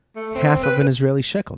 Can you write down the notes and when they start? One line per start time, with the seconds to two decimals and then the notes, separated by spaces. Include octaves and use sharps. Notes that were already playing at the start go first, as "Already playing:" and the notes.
0.16 A3
0.35 C4
0.63 B4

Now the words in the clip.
half of an Israeli shekel?